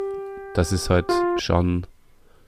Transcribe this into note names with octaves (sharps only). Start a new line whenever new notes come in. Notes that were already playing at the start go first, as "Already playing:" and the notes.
Already playing: G4
F4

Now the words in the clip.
dass es halt schon